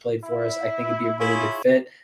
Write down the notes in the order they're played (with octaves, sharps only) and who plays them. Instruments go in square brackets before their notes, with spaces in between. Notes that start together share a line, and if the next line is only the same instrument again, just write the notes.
[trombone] E4
[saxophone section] E4 F4 G#4 [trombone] C#5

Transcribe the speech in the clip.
played for us, I think it'd be a really good fit.